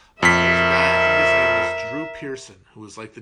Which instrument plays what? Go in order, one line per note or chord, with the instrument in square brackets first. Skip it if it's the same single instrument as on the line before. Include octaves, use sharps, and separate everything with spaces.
[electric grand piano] F2 B6 [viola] A#4 E5